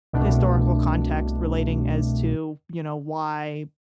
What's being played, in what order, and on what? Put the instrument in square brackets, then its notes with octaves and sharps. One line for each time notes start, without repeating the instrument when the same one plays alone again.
[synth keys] C2 B2 A3 D4